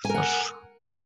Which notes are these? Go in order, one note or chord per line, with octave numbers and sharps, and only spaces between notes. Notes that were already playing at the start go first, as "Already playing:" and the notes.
A#4 F#5 G#5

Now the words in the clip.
Das,